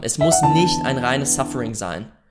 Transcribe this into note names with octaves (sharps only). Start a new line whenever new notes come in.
E5
F#5
E2 D3 B3 A5